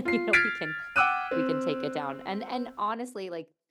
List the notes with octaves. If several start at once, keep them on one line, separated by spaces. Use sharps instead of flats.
F4 C7
F6 G#6 A6 B6 C7 D7
F#5 G5 D6 E6 F#6 D#7
C4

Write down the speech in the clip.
you know, we can, we can take it down. And and honestly, like